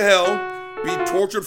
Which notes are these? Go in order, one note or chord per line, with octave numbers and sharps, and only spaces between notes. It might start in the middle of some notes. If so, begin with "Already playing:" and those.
F#4
A4
F#4
F4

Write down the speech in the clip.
hell, be tortured